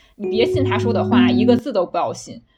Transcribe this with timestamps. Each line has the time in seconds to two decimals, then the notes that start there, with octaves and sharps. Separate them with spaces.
0.24 F#4
0.54 G#2
0.83 G#3
1.12 B3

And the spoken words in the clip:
你别信他说的话，一个字都不要信。